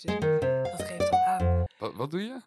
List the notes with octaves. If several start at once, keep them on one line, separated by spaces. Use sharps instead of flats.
G#3
D#3
C3
F5
D#5
D5
F#5
F2